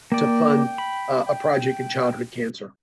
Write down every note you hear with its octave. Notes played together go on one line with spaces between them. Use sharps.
A#3 D5 G5
B5
G5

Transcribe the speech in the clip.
to fund uh, a project in childhood cancer.